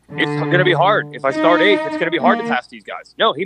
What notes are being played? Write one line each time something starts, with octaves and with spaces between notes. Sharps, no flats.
D3
D#4
A#3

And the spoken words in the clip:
it's going to be hard. If I start eighth, it's going to be hard to pass these guys." No, he